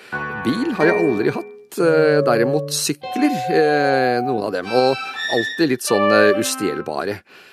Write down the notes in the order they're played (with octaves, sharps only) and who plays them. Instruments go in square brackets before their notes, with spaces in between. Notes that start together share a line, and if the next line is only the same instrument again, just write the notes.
[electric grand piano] D2 B4 C#6 [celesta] F#6
[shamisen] G#3 B3 A#4 [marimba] G#4 A#6 [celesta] D7
[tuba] D3 [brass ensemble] C#5
[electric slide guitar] C5 [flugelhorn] F#5
[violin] G5 E6
A6 A#6
[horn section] D5
C4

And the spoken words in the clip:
Bil har jeg aldri hatt. Eh, derimot sykler, eh, noen av dem, og alltid litt sånn eh, ustjelbare.